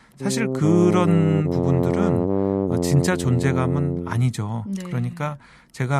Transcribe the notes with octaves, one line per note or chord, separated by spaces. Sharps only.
C3
G#2
G2
F2
G2
F2
F2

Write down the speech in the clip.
사실 그런 부분들은 어, 진짜 존재감은 아니죠. 네. 그러니까 제가